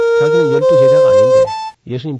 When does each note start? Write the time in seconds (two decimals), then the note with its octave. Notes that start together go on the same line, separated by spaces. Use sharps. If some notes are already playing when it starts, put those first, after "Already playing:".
Already playing: A#4
0.60 C5
1.46 A5